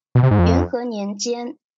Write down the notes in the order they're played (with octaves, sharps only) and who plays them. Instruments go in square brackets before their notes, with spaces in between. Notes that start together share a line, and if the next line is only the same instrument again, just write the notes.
[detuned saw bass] B2
C3
G#2
F2